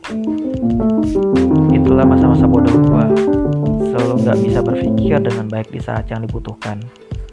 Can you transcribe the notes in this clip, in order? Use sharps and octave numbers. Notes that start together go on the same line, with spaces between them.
A3
D#4
C4
A#2
A3
D#4
G3
F2
D#3
F2
G3
F2
D#3
F2
D4
D3
A3
G4
D4
D3
A3
G4
C4
A2
G3
F4
C4
A2
G3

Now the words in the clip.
Itulah masa-masa bodoh gue selalu nggak bisa berpikir dengan baik di saat yang dibutuhkan.